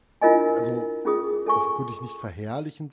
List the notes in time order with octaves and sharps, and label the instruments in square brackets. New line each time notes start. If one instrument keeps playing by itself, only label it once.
[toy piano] D4 E4 F4 A#4 D#5 G#5
C#4 F4 G#4 D#6
A4 G#5 C#6